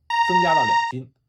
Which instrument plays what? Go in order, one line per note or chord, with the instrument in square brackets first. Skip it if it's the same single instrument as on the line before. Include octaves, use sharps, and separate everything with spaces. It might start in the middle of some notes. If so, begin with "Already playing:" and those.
[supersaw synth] A#5